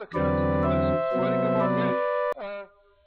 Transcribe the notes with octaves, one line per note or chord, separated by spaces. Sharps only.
E2 D3 F#3 C4 B4 D5
C5 E5
C3 F#3 B3
B4 D5